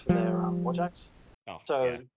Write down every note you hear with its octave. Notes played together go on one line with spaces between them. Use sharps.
F3 G3